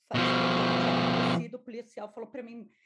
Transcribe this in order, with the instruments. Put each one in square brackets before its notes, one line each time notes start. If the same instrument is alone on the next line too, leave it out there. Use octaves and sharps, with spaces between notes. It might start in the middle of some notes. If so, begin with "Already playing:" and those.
[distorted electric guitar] B2 F3